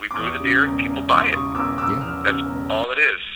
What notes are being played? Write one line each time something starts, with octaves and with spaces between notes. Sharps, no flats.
D6
E2 C#6 D#6
C#3
E1
E1
E2 C6 D6
C#3 C#6 D#6
E1 D6 E6
E1 D6 E6
E2 D#6 F6
C#3
E1